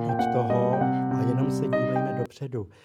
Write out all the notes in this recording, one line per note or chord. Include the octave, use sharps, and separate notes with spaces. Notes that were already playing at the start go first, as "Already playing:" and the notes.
Already playing: A#2
G5
A#2 F#5
G3 D#5
G5
C3 F#5
C3
G3
D#4 D#5
G5